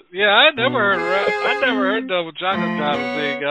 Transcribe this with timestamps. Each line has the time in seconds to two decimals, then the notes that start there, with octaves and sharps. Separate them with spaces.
0.57 B2
0.92 G#4 C5
1.64 C4
2.51 F3 A3
2.91 B3 C#5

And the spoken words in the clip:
yeah, I never heard, Ra- I never heard Double Chocolate trying to sing. and